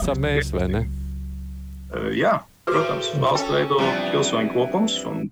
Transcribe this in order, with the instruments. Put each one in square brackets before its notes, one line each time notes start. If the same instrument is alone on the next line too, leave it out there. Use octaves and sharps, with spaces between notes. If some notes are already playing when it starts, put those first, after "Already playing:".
[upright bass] C#2 F#3
[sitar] A2 C5 [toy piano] F#4 G#4 B4
[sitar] C#4 A4 [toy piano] G5
[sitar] C3 E3 B3 [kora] F3 G3 D4